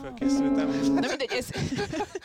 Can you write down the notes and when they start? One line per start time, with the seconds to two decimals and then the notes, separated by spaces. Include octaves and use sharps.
0.21 C4 C#4
0.36 C4
0.51 A3
0.67 C#3
0.81 C#3 C#4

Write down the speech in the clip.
fölkészültem. Na mindegy, ez...